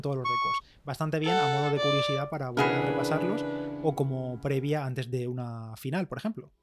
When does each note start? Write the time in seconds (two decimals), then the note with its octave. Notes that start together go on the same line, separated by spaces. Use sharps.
0.25 C#6
1.25 A4 F#5
1.77 D5
2.57 C#3 E3 D4 E4 G#4 A#4 B4 F#5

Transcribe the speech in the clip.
todos los récords. Bastante bien a modo de curiosidad para volver a repasarlos o como previa antes de una final, por ejemplo.